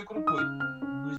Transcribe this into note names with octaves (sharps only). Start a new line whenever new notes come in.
D#4
D#6
C#3 F6
C4 F6
C#4